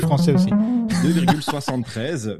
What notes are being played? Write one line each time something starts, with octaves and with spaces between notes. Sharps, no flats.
E3
F3
F#3
G3
G#3
A3
B3
A#3
A3
F3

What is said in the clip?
Français aussi. 2,73